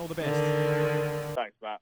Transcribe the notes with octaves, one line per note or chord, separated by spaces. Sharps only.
D3 D#3